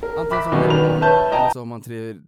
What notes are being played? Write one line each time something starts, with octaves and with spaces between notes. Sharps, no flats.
A#4
E5 B5 D6 F#6 B6
F#2 B2 D#3 F#3 G3 B3
D#3 B4 F7
B4 C#5 E5 A5 G6
D#5 G5 A5 A#5